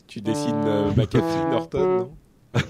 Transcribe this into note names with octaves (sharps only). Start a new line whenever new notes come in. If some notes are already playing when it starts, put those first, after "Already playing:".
D3
E3
F#3